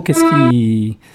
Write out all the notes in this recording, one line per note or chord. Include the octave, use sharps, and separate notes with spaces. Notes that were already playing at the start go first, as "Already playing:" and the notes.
E4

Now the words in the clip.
Qu'est-ce qui,